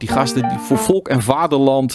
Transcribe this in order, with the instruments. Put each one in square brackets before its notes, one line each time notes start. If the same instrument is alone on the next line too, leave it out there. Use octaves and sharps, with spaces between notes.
[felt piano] A#3 [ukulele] D5 G5
[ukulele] G4
D5 G5
D4
[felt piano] A3 [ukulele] F4 A4